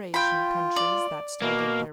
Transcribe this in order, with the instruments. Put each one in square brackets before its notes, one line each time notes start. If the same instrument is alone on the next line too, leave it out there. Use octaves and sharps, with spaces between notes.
[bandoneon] F4 [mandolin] G5 B5
[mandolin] D5
[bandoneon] B2 [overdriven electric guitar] A#3